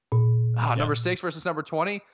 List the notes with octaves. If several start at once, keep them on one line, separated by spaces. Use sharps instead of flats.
A#2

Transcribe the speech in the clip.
Oh, yeah. number six versus number 20.